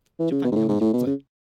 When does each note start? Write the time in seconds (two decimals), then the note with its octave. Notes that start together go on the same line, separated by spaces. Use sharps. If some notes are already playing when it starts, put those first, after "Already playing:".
0.19 E3
0.31 C#3
0.44 B2
0.51 G#2
0.56 A2
0.69 G#2
0.81 A2
0.93 B2
1.06 C#3